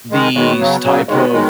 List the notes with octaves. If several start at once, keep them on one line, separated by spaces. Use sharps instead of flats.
D#3 G#3
D#3 G#3 B3 F#4 C#5
C#3 F#3
C#3 F#3
D#3 G#3 B3 F#4 C#5
D#3 G#3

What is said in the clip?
these type of